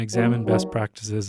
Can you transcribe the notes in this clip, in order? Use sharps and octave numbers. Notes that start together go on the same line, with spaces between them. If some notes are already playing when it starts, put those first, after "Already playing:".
F#3 A#3
D#3 F#3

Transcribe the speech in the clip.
examine best practices